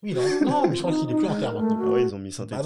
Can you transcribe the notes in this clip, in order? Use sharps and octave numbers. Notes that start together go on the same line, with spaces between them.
F#4
D4
C4
F4
D#4
D#4
G#3
A#4
A3
F#4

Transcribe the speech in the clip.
Oui, non, mais je crois qu'il est plus en terre maintenant. Ah ouais, ils ont mis synthétique.